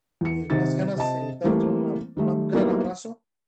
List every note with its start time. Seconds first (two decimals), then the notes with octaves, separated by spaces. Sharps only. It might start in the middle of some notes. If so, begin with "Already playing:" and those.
0.21 E2 C#7
0.50 C3 D#3 D#4 A6
0.96 C3 D#5 A5
1.44 E3 G3 A3 A#3 C4
2.17 D#3 G3 A3
2.53 F#3 G3 A#3 B3 D#4 E4